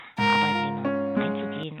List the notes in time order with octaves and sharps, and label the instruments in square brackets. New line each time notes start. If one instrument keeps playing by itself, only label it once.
[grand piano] G#2 [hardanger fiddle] A#4
[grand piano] F4
C#4
G#3